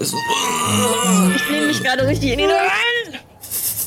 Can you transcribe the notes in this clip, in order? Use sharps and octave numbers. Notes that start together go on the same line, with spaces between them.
A#5
B5
G#2
B4
F#3
A6
A1
G4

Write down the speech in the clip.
ist. Ich nehme mich gerade richtig in ihn rein.